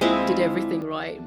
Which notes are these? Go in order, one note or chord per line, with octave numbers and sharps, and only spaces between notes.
G#3 C4 E4 F4